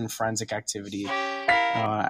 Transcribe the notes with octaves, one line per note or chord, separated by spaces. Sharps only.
C#4 G4
E4 A#4 F5 B6